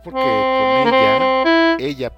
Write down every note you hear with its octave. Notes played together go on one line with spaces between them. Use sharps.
C4
A#3
C4
C4
E4